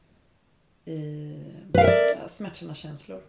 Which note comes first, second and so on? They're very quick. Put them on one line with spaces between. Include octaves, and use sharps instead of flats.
B4 F5 A#4 E5 D5